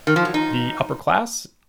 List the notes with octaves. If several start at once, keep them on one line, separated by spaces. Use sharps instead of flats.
D#3
F3
F#3
D#4